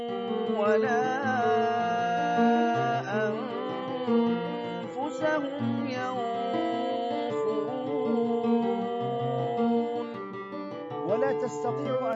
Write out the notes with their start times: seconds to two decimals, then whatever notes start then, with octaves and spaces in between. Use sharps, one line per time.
0.08 G3
0.27 A3
0.46 A3
0.65 A3
0.85 D3
1.04 E3
1.23 A2
1.41 A3
1.60 A2
1.79 F3
1.98 F3
2.17 D4
2.36 A#3
2.55 E4
2.74 C3
2.93 C3
3.12 A3
3.31 D4
3.50 G3
3.69 E3
3.88 E3
4.07 A#3
4.26 F3
4.45 D4
4.64 F3
4.83 E3
5.02 C4
5.21 E3
5.40 E3
5.59 A#2
5.78 D4
5.96 G3
6.16 G3
6.34 C4
6.53 E4
6.73 C4
6.92 E4
7.10 D4
7.30 D3
7.49 D4
7.68 D3
7.86 D3
8.05 A#3
8.25 D3
8.43 A#3
8.62 G3
8.81 G3
9.00 C3
9.19 C3
9.38 E3
9.57 A#3
9.76 D4
9.95 D4
10.14 G3
10.33 G3
10.52 D4
10.71 E3
10.90 D3
11.09 D3
11.28 D3
11.47 D3
11.66 C3
11.85 C4